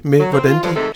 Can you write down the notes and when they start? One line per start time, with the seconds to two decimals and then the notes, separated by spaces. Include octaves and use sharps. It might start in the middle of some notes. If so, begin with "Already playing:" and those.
0.20 F#3
0.33 C4
0.47 F4
0.63 G2 D3 F3
0.76 G#2 C3 D#3 A3 C4 A4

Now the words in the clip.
med, hvordan de